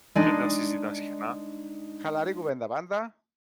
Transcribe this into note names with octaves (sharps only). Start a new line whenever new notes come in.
G#3 D4 D#4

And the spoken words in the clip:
και δεν τα συζητά συχνά. Χαλαρή κουβέντα πάντα.